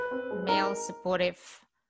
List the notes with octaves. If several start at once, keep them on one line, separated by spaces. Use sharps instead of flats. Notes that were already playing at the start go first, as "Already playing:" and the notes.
Already playing: B4
C4
G#3
D#4 A#4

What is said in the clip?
male supportive